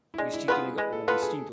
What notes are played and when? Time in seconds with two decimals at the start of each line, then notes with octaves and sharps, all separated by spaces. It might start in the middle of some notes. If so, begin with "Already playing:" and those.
0.14 E4
0.18 G#3 D4
0.33 E4
0.48 B3 F4 G#4 B4
0.78 G#3 B4
0.93 A4
1.08 B3 F4 A4 B4
1.22 G#4